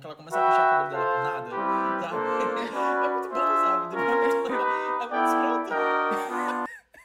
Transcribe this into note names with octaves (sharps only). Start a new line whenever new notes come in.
F#4 B4 E5 G5
F4 A4 C5 F5
G3 C4 E4 G4 B4
A#3 D4 F4 A4 C5
C#4 F#4 B4 D5
D4 F4 G#4 C5 E5
C#4 F4 A#4
D#4 G4 B4
B3 E4 A4 D5 G5
D4 F#4 A#4 D#5 G5
B3 D4 F4